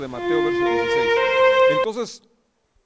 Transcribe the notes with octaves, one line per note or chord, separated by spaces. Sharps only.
F4
A#4
C5